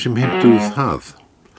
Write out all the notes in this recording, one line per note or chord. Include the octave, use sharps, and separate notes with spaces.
F2
F#3
G#2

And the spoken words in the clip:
sem heimtuðu það.